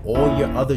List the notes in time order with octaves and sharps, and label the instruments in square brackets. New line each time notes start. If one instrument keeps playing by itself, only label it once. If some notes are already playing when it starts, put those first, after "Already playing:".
[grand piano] A#1 A#2 C#4 E4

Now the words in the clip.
all your other